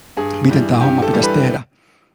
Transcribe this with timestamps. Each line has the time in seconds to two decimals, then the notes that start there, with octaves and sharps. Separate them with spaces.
0.17 G2 G#4
0.49 E3 G3
0.81 G2 G4
1.02 A4
1.13 E3 G3
1.23 B4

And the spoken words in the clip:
miten tämä homma pitäisi tehdä.